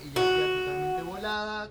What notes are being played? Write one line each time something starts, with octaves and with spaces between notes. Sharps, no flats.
F#4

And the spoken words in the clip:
y ya queda totalmente volada.